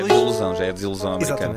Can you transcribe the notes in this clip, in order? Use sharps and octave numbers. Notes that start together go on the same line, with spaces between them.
A3 F#4 G#4
G#3